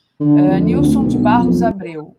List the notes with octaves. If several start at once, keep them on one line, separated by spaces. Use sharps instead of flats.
D3
F2
D2
B1
F2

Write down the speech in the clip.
É, Nilson de Barros Abreu.